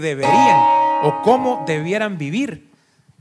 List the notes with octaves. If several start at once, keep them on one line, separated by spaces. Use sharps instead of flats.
C#4 D#4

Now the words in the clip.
deberían o cómo debieran vivir